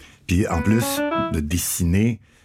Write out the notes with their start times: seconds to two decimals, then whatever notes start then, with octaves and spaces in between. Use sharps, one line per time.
0.52 B3
0.82 C#4
0.97 D4
1.11 E4